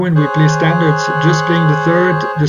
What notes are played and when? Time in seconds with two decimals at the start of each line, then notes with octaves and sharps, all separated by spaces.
0.15 G#4 C5 C#5 F#6